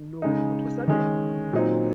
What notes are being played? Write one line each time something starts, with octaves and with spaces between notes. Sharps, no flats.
C#3 G#3 D#4
D#3 G#3 C#4
A#2 F#3 C4 D#4